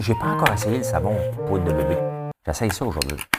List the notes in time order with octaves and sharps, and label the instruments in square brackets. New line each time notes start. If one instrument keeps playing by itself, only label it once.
[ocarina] A#5
[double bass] D#3 [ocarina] C6
[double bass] A2 [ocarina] A#5
[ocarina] C5
A#4
[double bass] A#2 [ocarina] C5
[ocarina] A#4
C5
[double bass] D3 [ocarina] A#4
[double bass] D#3 [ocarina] C5
[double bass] D3